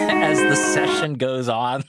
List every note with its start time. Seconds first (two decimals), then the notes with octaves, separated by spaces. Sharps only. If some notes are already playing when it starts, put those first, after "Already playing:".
Already playing: G#3 D#4
0.12 F#4
0.38 C5
0.63 F#4
0.89 F4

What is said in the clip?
as the session goes on.